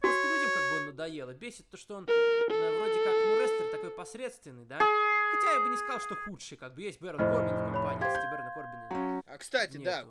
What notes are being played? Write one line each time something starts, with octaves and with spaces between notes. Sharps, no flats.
F#4 C#5
A#4
A4
G#4
F1 A2 C5 D#5 F6
C#5 B5
G4 C5 F5 C6 G#6
G6
F#3 C#4